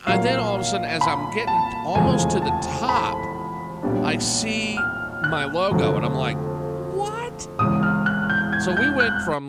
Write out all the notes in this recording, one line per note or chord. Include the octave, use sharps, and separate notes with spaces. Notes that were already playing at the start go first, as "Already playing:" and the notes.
B1 A#2 F#3 A#3 F5
B5
A5
F1 E2 C#3 F3 G#3 G#5
A5
B5
B1 A#2 G3 B3 D4
F6
F#6
F1 F2 D3 F#3
E1 E2 C#3 D#6
F6
F#6
G6
G#6
G6
F#6